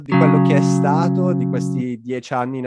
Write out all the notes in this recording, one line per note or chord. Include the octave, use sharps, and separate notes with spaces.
C#3 F#3